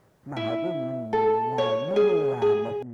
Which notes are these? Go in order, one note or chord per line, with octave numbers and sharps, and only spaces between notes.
E4
A4
C#5
G#4
G#4